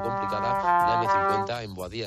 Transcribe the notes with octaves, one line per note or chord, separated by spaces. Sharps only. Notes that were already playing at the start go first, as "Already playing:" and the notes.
Already playing: G3
F3
G3